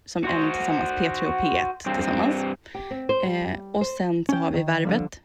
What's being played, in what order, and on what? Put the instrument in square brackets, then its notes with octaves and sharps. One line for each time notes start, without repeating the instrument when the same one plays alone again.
[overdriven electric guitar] F#4 C5
G2 C4
[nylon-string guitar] G4
C4
C5
G3
C5
[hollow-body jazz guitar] C#4 G5
D#3
D3 F3 G3